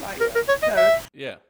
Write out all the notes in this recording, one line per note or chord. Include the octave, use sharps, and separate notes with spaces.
A#4
A#4
C#5
D#5
E5